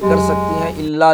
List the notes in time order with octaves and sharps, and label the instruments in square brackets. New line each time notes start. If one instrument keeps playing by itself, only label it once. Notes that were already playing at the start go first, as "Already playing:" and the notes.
[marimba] F2 F#3 G4 [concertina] G#3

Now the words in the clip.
کر سکتی ہیں اللہ